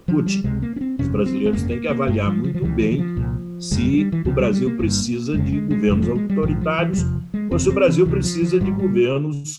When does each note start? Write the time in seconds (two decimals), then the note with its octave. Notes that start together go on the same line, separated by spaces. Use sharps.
0.08 F3
0.26 G3
0.44 C#2 C3 G#3
0.62 A#3
0.76 C#4
0.81 C4
0.99 G1 F2 C3 C#4
1.26 C4
1.46 G#3
1.53 G1 F2 C#3 A#3
1.71 A#3
1.90 A#3
2.07 G1 G2 G#3
2.26 F3
2.44 F3
2.54 F3
2.62 C#2 C#3 E3
2.80 E3
2.91 E3
2.99 F3
3.16 C2 A#2
3.71 G1 F2 C#3 G#3
3.84 G3
3.93 F3
3.98 G3
4.12 E3
4.25 C#2 C#3 F3
4.40 G3
4.53 G3
4.66 A#3
4.79 G1 G2 A#3
5.34 F1 F2 C#3 G#3
5.52 G#3
5.71 G#3
5.88 F1 F2 C#3
6.02 F3
6.15 G#3
6.30 G3
6.43 A#1 G#2 F3
6.61 F3
6.79 E3
6.93 G3
6.97 F1 E2 C3 F3
7.34 G#3
7.51 F1 E2 C3 C4
7.70 C4
7.88 E3
8.06 C#2 C3 E3
8.24 F3
8.42 F3
8.61 G#1 G#2 G3
8.79 G3